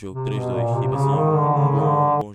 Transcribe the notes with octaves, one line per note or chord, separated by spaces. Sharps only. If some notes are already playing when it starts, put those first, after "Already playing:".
C3
B2
A#2
C3
C#3
D#3
D3
C#3
D#3
D3